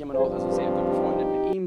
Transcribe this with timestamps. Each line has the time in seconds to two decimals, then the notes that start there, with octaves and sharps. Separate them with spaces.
0.13 G2 F3 C4 G#4 C5
0.51 G4 B4
0.87 D#4 G4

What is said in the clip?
immer noch also sehr gut befreundet mit ihm